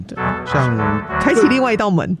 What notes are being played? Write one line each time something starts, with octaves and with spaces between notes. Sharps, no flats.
E2 B2 F#3 A4
E2 B2 F#3 B4
D2 D3 F#3 A4
D2 D3 F#3 F#4
F#2 D3 F#3